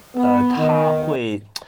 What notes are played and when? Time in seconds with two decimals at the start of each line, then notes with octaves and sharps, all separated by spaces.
0.15 B3
0.56 D#3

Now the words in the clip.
呃，他会，